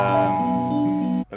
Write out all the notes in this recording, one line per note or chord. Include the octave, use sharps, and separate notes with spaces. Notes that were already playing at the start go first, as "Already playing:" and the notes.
Already playing: B2 G#5 B5
D4
E5 G#5
F#3
B3
B2
D4
F#3
B3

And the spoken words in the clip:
Um, na